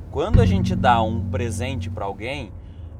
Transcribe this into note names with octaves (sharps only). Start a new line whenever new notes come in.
F#2 A#2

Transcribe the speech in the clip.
Quando a gente dá um presente para alguém,